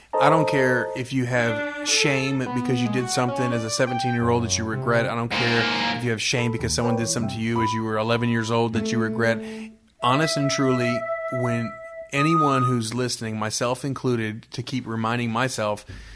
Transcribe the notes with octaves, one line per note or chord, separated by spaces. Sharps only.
A4 C5 D#5 A5 A#5
D4
A4
B3
G#3
F#4
C#4
D5
G5
F#2
C3
G#2 A#3
A4 B5
D#2
A#4 B4 C#5 D5 G5
E3 C#5
G2 C3 G3 E5 G5
B5
A3
E5
D#6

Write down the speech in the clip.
I don't care if you have shame because you did something as a 17 year old that you regret. I don't care if you have shame because someone did something to you as you were 11 years old that you regret. Honest and truly, when anyone who's listening, myself included, to keep reminding myself